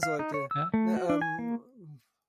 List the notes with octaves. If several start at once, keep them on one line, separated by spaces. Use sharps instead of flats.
F5
D#4
C#5
E6
A3
F#4
D4
G#5
A#3